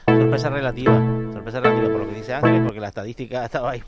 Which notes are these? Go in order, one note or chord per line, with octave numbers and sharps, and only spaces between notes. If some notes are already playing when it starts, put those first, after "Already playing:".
B2 A3 E4 A4
B2 A3 E4 A4
B2 A3 E4 A4
B2 A3 E4 A4